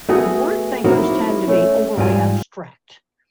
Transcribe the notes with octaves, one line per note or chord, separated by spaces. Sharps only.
A3 B3 F#4 G#4
F#3 A#3 C4 D#4 E4 F#4
A3 C#4
G#2 G3 F4 A#4 G#5